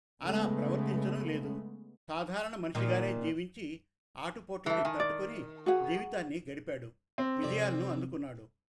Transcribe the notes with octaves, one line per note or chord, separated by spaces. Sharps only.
C#3 G#3 A3 B3
A#2 D#3
E3 A3
D#3 G#5
D5
F#4 G#4 F#5
C4
F2 C3 D5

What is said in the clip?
అలా ప్రవర్తించనూ లేదు. సాధారణ మనిషిగానే జీవించి ఆటుపోట్లని తట్టుకొని జీవితాన్ని గడిపాడు విజయాలను అందుకున్నాడు.